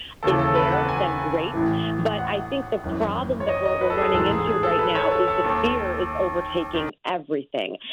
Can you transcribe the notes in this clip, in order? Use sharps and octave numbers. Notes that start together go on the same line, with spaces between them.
D#2 C#3 E3 A4
A4
B4
F#5
G#5
A1 A2 E3
F#5
G#1 F#2 E3
C#5
D#5
D#5
B4
A4
G#4
A1 G#2 E3 A4
G#4
G#4
A4
B4
C#5
A4
A4
D#2 D#3
D#3